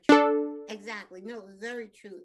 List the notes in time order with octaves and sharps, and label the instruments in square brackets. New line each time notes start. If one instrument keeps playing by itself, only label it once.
[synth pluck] D4 A4